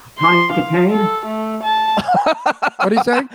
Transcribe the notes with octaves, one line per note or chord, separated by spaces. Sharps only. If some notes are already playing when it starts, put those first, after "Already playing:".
C6
F5
A4
A3
A5